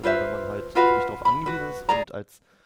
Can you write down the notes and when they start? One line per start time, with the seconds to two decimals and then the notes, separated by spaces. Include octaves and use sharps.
0.03 F4 B4 C5 E5
0.75 F4 F#4 B4 F5
1.25 B5
1.46 F#4 B4
1.89 G#4 D5 A#5